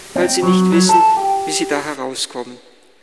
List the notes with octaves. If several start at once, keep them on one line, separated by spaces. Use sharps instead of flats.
C4
F#3
F#3
A4
G4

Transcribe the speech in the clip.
weil sie nicht wissen, wie sie da herauskommen.